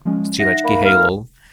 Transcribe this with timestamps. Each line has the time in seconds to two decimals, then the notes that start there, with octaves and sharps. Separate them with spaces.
0.05 F3 G#3 C#4
0.39 D#4 E5 F#5 A#6
0.64 A#3 B5
0.85 F6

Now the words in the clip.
střílečky Halo.